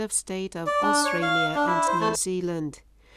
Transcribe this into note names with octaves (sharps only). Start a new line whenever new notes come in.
D5
D4
C#5
F5
D4
E4
C5
A3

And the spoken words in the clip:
of state of Australia and New Zealand.